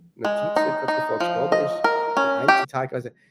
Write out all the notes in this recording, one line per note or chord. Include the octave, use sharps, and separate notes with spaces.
G#3
D#4
D#4
F3
D#5
A#4
C#4
G4